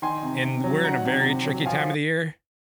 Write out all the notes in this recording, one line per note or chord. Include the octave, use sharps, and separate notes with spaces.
D#3 G#5 C6
C3
C3
F#3
D#3 F#5 A#5
C3
C3
F#3
F3 F5 G#5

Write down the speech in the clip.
And we're in a very tricky time of the year